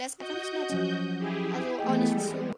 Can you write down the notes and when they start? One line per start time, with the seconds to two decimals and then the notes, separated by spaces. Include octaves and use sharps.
0.17 F#4 D#5 G6
0.70 F3 F#3 C#4
1.19 E4 G4 G#4
1.79 E3 A3 B3 G#4 D#5 G5
2.11 G3 G#3